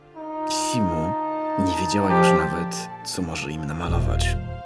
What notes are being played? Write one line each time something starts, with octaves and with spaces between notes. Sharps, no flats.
D#4
F3 G4
D#1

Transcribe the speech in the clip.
Simu nie wiedziała już nawet, co może im namalować.